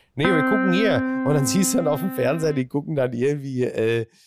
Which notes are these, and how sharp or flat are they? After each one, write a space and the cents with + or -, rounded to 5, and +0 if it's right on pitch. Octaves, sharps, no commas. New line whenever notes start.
C4 -10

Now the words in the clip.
Nee, wir gucken hier. Und dann siehst du dann auf dem Fernseher, die gucken dann irgendwie, äh,